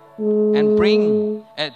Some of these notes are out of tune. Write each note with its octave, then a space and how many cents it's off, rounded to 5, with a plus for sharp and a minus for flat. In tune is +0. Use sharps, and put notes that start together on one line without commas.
G#3 +35